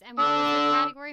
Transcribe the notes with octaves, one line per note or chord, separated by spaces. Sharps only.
D3 D4 E6